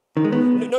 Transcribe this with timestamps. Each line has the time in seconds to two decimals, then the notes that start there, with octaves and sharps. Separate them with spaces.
0.17 D#3
0.24 G#3
0.32 B3